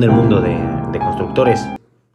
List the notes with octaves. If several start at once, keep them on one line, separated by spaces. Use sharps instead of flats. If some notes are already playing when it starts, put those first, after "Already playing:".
C#2 C3 E3 A#3 G5
G#5
G5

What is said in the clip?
del mundo de, constructores,